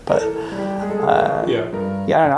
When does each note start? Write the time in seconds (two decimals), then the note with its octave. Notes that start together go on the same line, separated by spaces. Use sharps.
0.09 A#4
0.13 A4
0.21 E3
0.52 G3
0.58 G4
0.81 G#3 G#4
0.90 A4
0.97 G#4
1.12 D#2
1.42 F3
1.73 G2 A#4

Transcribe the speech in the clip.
But yeah. yeah, I don't know.